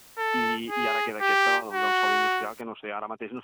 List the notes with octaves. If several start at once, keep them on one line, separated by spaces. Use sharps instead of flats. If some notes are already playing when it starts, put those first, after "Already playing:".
A4
G#4
G4
F#4